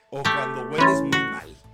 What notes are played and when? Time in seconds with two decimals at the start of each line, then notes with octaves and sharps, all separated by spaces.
0.25 A3 G4
0.78 E3 C#4 B5 C6 A6
1.12 F#4